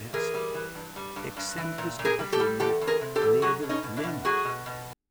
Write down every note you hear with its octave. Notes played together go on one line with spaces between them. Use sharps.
E3 G#4 A#4
G3
E3
G2
G3
G2
G2
E3
A#2
A#2
G#4 A#4
G3
G4 A4
G3
E2 G4 A4
E2
G#4 A#4
C3
G4 A4
E2
F#3 F#4 G#4
B2
C#4 D#4
B2
D4 E4
B2
F#3 F#4 G#4
B2
B2